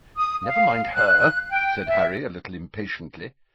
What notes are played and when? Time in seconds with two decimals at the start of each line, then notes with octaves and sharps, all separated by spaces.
0.17 D#6
0.45 F5
0.94 F#6
1.50 G5
1.88 E5